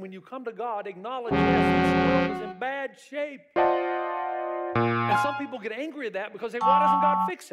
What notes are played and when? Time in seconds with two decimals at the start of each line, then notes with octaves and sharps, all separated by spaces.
1.31 E1 F3 C#4 F#4 G#4
3.56 F4 C5 D5 D#5 F#5 A5
4.75 A#2
5.11 G#5 C6 F6
6.61 F#3 G5 A5 C#6 E6